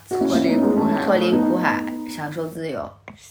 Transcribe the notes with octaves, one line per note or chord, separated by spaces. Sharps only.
F#4
C#4 E4
C#4 E4
B3 D#4
C#4
G#3 B3
A3 C#4
B3 D#4